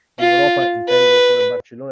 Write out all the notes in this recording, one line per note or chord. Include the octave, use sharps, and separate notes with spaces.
F4
B4